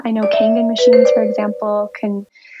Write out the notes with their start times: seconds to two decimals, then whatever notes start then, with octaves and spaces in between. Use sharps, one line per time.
0.23 D5
0.33 E5
0.79 B4
0.93 C5
1.05 D5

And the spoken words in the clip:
I know Kangen machines for example can